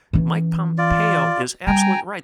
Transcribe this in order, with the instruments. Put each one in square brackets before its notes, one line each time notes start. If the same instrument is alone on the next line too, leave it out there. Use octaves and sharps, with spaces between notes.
[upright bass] E3 C#4
[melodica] F4 D5
[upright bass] G3 [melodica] G5 G#5 A#5